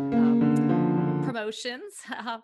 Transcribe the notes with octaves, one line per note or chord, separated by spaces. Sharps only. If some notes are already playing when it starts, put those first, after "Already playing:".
Already playing: C#3
A#3
D3
F3
D3